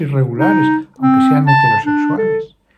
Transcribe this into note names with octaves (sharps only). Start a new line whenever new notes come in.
D#4
C4
A5
D4
A4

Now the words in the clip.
irregulares, aunque sean heterosexuales,